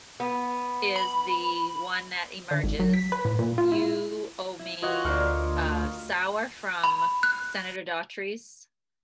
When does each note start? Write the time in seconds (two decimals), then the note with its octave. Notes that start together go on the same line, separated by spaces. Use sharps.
0.20 B3
0.96 B5
2.51 D3
2.64 G#1
2.79 F#3
2.94 B6
3.12 B4
3.25 A2
3.39 A#2
3.58 F4
3.72 E4
4.59 E4
4.82 E3 F4 F#4 A#4 C#5 D#5
5.05 D2 A3 A#4 C5 D5 F5
6.84 B5
7.23 F#6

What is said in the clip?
is the one that emerges, you owe me uh, sour from Senator Daughtry's